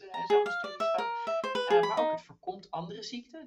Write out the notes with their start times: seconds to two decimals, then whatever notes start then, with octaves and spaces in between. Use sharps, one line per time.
0.14 A#5
0.30 G#4
0.46 F5
0.64 D5
0.80 E5
0.98 A#4
1.27 E5
1.44 C5
1.55 B4
1.70 G#4
1.83 B5
1.97 D#4